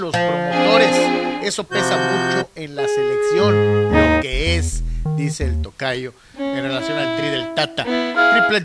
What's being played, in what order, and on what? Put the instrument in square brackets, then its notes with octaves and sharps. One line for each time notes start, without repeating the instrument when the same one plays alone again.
[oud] F3
[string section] C4 D4 G#4
[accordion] C3 F3 F#4 G6
[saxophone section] G#4
[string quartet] G#2
D#2 D#4
[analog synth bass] F1
E2
E1
D#3
D#2
[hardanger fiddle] C#4
E4
B3 E4
[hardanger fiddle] E4 G#4 [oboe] F5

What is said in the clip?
los promotores eso pesa mucho en la selección, lo que es, dice el tocayo, en relación al tri del Tata. Triple